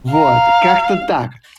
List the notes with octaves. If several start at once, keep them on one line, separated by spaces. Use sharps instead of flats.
F5 A#5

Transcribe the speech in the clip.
Вот, как-то так.